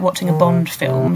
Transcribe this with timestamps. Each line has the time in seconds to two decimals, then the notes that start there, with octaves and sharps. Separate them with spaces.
0.25 D#3
0.43 C3
0.79 C3